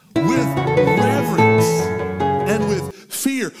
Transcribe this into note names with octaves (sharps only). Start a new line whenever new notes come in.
E2 E4
C#3
E2 F#4
A4
F#3 B4
A4
A2 G#4
E3
A2 A4
E3
F#2
F#2
C#3 G#4
F#2
E3